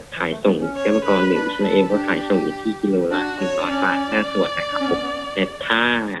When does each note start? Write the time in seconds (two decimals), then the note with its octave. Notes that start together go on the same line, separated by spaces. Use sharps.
0.16 E3
0.31 A3
0.46 B3
0.60 C#4
0.75 C#5
1.04 B4
1.34 D4 B4
1.63 A4
1.92 D4 G4
3.11 D4 F#4
3.40 C#5
3.58 D4
3.69 C#4 D5
4.73 D4
4.80 C#4
4.88 B3
5.02 B3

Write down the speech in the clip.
ขายส่งแก้วมังกรเหลืองอิสราเอลก็ขายส่งอยู่ที่กิโลละหนึ่งร้อยบาทหน้าสวนนะครับผมแต่ถ้า